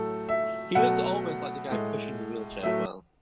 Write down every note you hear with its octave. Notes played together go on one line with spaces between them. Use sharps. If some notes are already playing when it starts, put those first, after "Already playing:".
Already playing: A2 F#3 A3 A4
E5
B2 F#3 A3 F#5
A2 G#3
A2 F#3 A3 E5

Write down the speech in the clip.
he looks almost like the guy pushing the wheelchair as well.